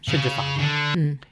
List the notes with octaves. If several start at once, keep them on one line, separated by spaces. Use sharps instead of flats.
C#3
D3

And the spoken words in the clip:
甚至法律，嗯。